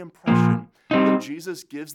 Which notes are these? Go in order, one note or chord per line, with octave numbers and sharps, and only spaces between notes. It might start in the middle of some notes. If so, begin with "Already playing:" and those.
A#2 F3 A#3
G3 C4 D#4